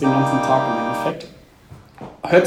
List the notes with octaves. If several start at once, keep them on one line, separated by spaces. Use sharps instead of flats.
G3 A#3 D#4 G5 D6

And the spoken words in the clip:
den ganzen Tag im Endeffekt. Hört